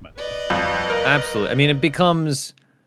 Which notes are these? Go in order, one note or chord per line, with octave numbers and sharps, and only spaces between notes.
B4 D5 D#5
F2
A#4